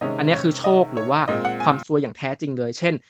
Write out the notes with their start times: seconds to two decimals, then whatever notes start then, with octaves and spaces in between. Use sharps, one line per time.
0.01 C3 D#3 G#3 C#4 D#5
0.33 C#5
0.64 D#5
0.97 C#5
1.28 A#2 G#3 C4 D#5
1.45 F#5
1.60 G#5